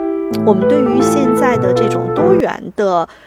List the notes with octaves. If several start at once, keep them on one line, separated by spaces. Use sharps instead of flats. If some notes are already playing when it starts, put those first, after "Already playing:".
Already playing: E4 G4
A2 E3
B4
A4
G4
A2 E3
F4 A4
A4
B4
B2 A4
B4
F4 A4
A4
A2 F3 G4 B4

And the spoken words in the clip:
我们对于现在的这种多元的